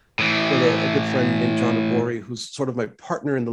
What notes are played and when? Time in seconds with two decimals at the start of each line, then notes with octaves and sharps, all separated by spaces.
0.19 A2 E3